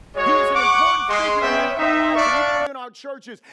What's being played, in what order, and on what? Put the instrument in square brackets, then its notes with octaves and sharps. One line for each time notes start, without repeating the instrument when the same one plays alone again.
[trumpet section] G#3 F#4 C#5
F#5 C#6 D6
G#3 D#5 C6
B3 C#4 E5 G5
D#4 E5
D4 D5 E5 F5 C#6